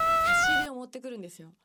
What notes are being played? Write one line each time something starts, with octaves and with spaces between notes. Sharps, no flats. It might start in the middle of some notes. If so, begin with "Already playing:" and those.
Already playing: E5
F5
F#5